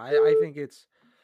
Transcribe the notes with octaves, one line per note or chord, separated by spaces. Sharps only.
A4